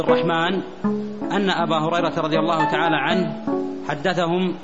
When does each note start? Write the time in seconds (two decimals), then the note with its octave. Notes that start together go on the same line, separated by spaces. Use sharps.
0.09 B3 B4
0.46 F#4
0.84 G#3
1.22 C#4 E4
1.60 A3
1.97 C#4 E4
2.34 G#3 C#5
2.60 A5
2.73 D4 F#4
2.85 G#5
3.10 A3 E5
3.47 C#4 F#4